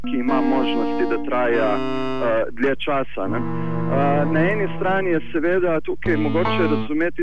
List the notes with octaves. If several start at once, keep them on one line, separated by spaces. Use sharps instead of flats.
B3
A#3 D4
C3
A#2 E3
A2
A3